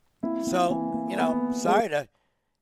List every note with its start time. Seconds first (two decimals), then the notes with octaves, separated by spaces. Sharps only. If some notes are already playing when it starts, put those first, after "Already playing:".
0.23 A#3 C4 E4
0.47 A#3 C4
0.70 E3 A#3 C4
0.94 A#3 C4
1.18 B3
1.65 G#3